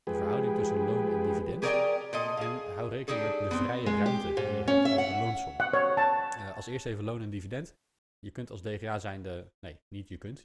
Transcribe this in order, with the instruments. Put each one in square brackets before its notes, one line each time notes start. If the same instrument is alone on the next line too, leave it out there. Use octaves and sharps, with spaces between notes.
[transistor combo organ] F3 G#3 G4 G#4 B4
[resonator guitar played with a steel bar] G4 G#4 A#4 C#5 D5 G5
A#2 A4 D#5
G#4 F5
G3 D4 D#4 G#4 A4
B3 C4
[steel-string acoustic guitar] G#3
G4
G#2
C#4
E5
F#5
[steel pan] F#5
C#5
A5